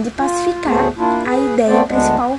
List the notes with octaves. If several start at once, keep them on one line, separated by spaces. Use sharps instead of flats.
F4
D2 A2 A3 B3 G#4 C5
A#3 D4 E4 F4
G#4 B4
A3 B3 C4 C5 D5 G5
D2 G#3 B3 D4